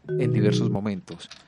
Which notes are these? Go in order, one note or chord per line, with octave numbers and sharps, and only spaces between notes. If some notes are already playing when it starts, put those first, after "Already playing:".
D#3 F#4
B2 D#4
F#3 G#4
D#4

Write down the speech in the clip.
en diversos momentos